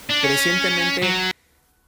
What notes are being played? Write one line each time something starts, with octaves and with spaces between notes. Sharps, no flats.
D4
C#4
F#3